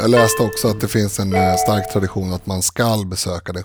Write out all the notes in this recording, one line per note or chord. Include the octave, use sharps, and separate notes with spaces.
A4 C6 A6 E7
A4 E5 F#5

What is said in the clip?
Jag läste också att det finns en eh, stark tradition att man ska besöka den